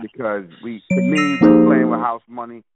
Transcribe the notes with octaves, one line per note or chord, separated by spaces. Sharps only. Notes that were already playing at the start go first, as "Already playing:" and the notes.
F#3 D7
E6 A#6 C7 D#7 F7
F3 A#3 D#4 G4 G#4 C5